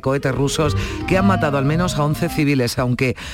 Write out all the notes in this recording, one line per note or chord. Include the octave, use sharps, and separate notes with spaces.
G#4
A#4
G#4
G#2 G#4
G2
F2 A#4
G2 G4
F4
D#4
G2 C4
G#2 A#3
G#3
C3
A#2
A#3
C4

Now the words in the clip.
cohetes rusos que han matado al menos a 11 civiles, aunque